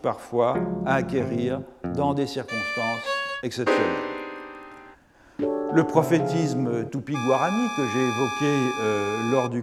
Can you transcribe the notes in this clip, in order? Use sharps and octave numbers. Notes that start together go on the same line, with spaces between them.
C#2 F3 F#3 G#3
G#1 C3
F2
D5
C#5
B3 C4 D4 D#4 G4 G#4
D4 F#4 G4 A4 C#5
F#5
C3 B3 C5 E5
C#3 F3 G#4 F5
D#4
G#5 D6